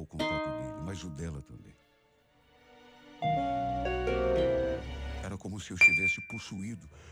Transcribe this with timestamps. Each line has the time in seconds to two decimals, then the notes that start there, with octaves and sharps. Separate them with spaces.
0.19 D#4 C6
3.22 D#3 F5
3.37 C#4
3.85 F#4 C#5
4.07 C3 A#3 A#4
4.36 E3 G5
5.81 D7